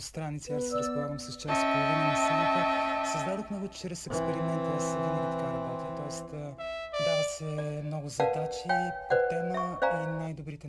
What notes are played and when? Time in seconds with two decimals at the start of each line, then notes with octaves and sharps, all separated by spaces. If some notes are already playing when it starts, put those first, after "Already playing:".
0.47 B3 B4
0.72 D5 E6
1.47 C#4 D#5 E5 G5 A5
4.10 E3 C4
6.59 E5
6.93 D5
7.58 D5
8.20 A#4 B4 D5 F5 F#5 A5
8.69 C#5 F5 G5 G#5
9.10 B4 C5 D5 F#5
9.54 E5 C#6
9.82 C5 D5 F5 G#5 A#5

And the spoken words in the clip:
страници, аз разполагам с час и половина на сцената. Създадохме го чрез експерименти, аз винаги така работя, т.е. Дава се много задачи по тема и най-добрите